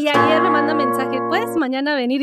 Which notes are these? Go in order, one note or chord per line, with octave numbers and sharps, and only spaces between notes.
A#2 C#4 C6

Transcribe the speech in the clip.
Y, y ayer me manda mensaje, ¿puedes mañana venir?